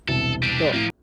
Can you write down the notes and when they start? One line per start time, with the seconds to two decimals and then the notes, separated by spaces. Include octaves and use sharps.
0.08 E1 C2 A4
0.43 G3 D4
0.73 A2 F3 A#3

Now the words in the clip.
と、